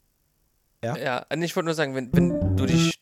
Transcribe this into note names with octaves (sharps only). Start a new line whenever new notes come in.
F3
D4
F#2
G2
E3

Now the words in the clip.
Ja? Ja, ich wollte nur sagen, wenn, wenn du dich